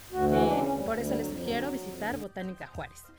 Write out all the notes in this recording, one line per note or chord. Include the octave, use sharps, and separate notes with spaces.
D2 F#4
E3 F#4
C#3 D4
C4
D2 C#4
G3
D2
D3 G3
F#3
F2
D3 F#3
F2
F2
D3